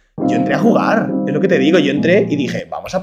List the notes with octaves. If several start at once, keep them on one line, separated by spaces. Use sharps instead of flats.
D#3 G3 C4 F4
D#3 G3 C4 F4
D#3 G3 C4 F4
D#3 G3 C4 F4
A#2 F3 G#3
A#2 F3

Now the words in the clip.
yo entré a jugar, es lo que te digo, yo entré y dije, vamos a